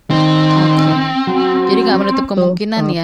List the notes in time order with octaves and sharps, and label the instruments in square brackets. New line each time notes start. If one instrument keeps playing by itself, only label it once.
[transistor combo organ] D#3 [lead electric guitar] C4
[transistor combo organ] F#3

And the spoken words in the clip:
Oke. Jadi nggak menutup tuh kemungkinan eh, ya.